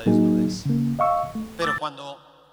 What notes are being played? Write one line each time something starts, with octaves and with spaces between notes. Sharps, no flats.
A2 F#3 A#3 D#4 G#4
C#3 A#3
D#5 F5 C#6 E6
A3
D6 E6 A6